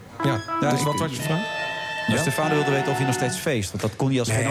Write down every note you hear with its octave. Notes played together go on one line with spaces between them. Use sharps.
E4
G#6
E4
B3
B5
D#5 E5 A5
D3 F#3 G3